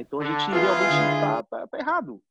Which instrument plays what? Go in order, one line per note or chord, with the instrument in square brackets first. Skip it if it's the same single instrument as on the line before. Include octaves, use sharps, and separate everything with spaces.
[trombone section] D3
[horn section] D#3 B3 F4 [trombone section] G#3 E4 G#4 [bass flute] B4
[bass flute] D3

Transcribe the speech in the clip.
Então a gente realmente está tá, tá errado.